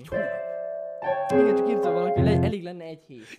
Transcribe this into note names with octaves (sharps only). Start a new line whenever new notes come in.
C5 D5 E5
C#5 G5 A5
C4 G#4 B4 C#5
F5 C6
F2 C3